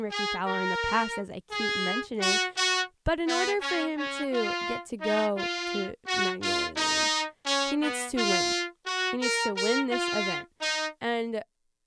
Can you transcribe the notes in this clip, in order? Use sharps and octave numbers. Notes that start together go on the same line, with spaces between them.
G#4
A#4
G#4
F#4
F#4
B3
C#4
C#4
F4
D#4
F4
F#4
F4
D#4
C#4
B3
F4
F#4
A#4
A#4
F4
D#4